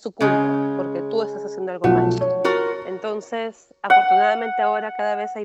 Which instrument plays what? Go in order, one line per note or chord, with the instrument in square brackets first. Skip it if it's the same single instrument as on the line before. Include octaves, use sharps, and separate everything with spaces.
[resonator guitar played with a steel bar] C#3 G#3 C#4
[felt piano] B1 F3 F#5 [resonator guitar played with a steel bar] A3
[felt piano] C#5
[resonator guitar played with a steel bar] F4 F#4 A#4
[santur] F#5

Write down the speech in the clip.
tu culpa, porque tú estás haciendo algo mal. Entonces, afortunadamente ahora cada vez hay